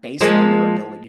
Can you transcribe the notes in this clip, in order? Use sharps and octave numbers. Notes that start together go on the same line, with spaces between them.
F3 G#3 A#3